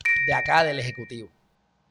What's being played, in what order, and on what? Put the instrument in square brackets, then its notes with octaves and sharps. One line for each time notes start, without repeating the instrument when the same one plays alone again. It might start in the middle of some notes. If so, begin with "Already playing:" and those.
[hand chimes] A#6 D7